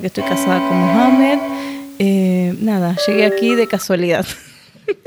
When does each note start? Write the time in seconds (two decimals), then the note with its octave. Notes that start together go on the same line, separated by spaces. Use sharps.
0.18 C#4 B4 E5 G5 C6
2.97 D5
3.11 G4
3.32 A#6
3.49 E6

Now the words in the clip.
que estoy casada con Mohamed. Eh, nada, llegué aquí de casualidad.